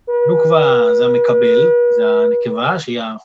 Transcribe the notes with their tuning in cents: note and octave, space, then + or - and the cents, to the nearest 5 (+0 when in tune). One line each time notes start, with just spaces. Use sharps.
B4 -45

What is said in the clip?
נוקבה זה המקבל, זה הנקבה, שהיא